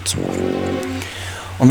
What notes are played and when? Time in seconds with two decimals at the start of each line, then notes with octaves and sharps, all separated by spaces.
0.17 F#1 C4 F#4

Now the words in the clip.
zu machen. Und